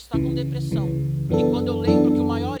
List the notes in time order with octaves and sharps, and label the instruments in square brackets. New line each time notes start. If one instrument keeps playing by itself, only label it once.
[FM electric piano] C#2 C#3 E3
C#2 C#3 E3
F#2 E3 B3 D4 A4
F#2 E3 B3 D4 A4